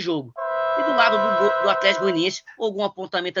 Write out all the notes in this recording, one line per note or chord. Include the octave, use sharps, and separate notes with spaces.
B4 C5 E5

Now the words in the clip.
jogo. E do lado do, do Atlético Goianiense, algum apontamento